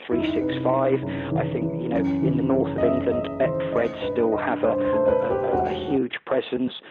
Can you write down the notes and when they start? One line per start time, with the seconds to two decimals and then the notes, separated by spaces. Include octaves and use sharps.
0.11 F#1 E4
0.18 D#4
0.26 E4
0.41 C3 B4
0.71 C3
1.02 F#1
1.31 E3
1.62 E3
1.92 F#2
2.22 E3
2.52 F#1
2.78 D#5
2.82 F#2 E5
3.12 F#2 D#5
3.42 E3 C5
3.72 A3 D#5
4.02 G2 B4
4.32 G2 D#5
4.63 G2 C5
4.85 C5
4.93 A3
5.08 B4
5.23 A3
5.30 G4
5.53 E1 F#4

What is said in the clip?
three six five. I think you know in the north of England, Betfred still have a, a, a, a huge presence.